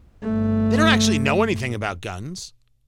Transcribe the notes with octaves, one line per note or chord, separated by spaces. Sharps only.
G1 A3